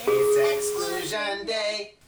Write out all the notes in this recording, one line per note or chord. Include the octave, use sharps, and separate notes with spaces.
G#4